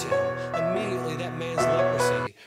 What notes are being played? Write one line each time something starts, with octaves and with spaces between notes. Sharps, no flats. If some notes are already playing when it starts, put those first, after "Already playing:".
Already playing: E2 B2
C#5
E5
E2 B2
E2 B2 E5
C#5
B4